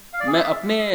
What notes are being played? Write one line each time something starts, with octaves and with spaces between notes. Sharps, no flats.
F5
D5
G#4
E5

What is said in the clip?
मैं अपने